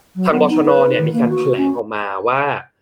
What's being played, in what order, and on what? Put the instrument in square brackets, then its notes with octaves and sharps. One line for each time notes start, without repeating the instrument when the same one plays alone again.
[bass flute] F#3
B3
D#4
B4
D#3
A#3
F#4
C#4